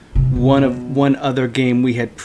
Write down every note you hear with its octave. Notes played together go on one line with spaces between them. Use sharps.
C3
C3
B2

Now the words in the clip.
one of one other game we had